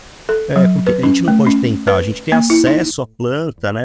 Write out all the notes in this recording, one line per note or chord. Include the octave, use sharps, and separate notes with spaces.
A4
F#3
B4
C#4
A3
C#4
B4
A#3
E4
D#4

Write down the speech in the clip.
É, por que a gente não pode tentar? A gente tem acesso à planta, né?